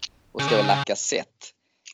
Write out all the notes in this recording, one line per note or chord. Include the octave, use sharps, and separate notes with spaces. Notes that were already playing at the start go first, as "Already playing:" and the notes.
C#3
D#3
C#3